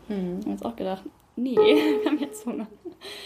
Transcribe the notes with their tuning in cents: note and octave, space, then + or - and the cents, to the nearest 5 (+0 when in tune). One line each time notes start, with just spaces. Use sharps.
G#4 +40